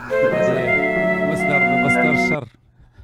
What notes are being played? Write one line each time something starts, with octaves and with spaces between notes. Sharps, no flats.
A3 C5
F#3 D#5
F#3 E5
F5
D3 E5
F#3
D3
E5
F#3 F5
B3
B3
F#3